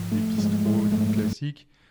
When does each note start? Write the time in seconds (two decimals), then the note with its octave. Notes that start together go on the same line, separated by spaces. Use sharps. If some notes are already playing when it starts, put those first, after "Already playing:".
Already playing: G#2 F3
0.12 A3
0.38 G#2 F3 G#3
0.66 G#3
0.92 G#2 F3 A3